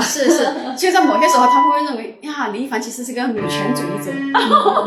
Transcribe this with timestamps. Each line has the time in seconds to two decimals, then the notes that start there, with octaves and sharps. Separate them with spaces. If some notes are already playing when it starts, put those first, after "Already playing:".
1.01 B5
3.36 D3
4.08 C#4